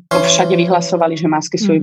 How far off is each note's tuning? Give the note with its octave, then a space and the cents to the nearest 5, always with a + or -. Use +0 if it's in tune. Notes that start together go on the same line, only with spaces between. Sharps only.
E3 +30 C#4 +0 C6 +15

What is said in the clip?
Všade vyhlasovali, že masky sú mm-hmm.